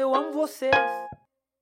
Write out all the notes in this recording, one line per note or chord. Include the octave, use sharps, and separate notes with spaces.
G#4 C#5 G5
F3 A#3 G#5